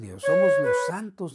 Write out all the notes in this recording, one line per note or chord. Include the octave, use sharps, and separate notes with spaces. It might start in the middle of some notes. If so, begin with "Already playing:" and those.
C#5
B4